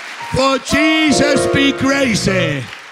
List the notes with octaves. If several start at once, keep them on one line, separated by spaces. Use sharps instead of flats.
A#5
E5 F5 C6 C#6 E6
E4 F4 A#4 C5 D5 F5
C6 C#6 D#6 F6 G6 A#6
D2
A1 B2 C#4 C#5 D5 E6